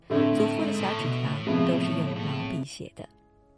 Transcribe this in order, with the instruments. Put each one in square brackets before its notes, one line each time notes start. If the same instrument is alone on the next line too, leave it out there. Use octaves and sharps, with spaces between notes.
[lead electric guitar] A2 [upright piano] D3 A3 C4 E4
[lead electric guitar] A2
G#2
A2
B2
A2
[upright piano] C3 F3 G#3 B3 E4
[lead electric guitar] A2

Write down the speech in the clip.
祖父的小纸条都是用毛笔写的，